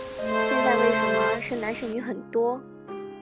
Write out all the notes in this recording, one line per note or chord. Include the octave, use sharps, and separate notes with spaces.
A3 C5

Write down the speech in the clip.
现在为什么剩男剩女很多？